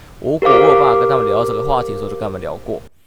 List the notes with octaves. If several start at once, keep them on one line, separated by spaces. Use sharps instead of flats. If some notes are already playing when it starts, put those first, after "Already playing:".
G4 A#4 C5 F5 D6